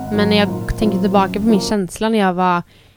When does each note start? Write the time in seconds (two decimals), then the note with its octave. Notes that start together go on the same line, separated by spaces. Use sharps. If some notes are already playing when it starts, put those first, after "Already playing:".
Already playing: G#1 F#5
0.13 G#2 F#3
0.47 A#2
0.81 F#3 C4 F4
1.15 F#2
1.49 F3 A#3 F4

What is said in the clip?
Men när jag tänker tillbaka på min känsla när jag var